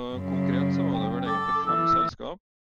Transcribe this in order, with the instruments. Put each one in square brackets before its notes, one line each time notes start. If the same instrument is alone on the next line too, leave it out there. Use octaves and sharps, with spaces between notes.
[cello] F#2 C#3
[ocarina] G5
[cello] A4 [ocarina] D6
[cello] E3 [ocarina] E6